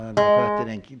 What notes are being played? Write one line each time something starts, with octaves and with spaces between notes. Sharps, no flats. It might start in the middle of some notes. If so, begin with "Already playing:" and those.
G#3